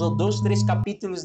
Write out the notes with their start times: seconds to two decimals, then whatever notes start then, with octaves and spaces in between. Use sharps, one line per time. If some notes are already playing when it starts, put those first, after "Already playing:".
Already playing: A2 G#3 B5
0.42 A2 G#3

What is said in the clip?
ou dois, três capítulos